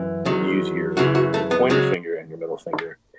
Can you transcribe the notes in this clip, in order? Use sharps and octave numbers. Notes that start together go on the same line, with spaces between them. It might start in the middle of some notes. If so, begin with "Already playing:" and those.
Already playing: F#2 E3
E2 D#3 F#3
F#2 C#3 E3 F#4
F#4
A3
B3
C#3 F#3 G#3